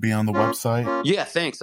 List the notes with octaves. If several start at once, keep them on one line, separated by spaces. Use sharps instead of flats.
A#3 C#4 F4
A#3 C#4 F4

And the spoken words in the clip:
be on the website? Yeah, thanks.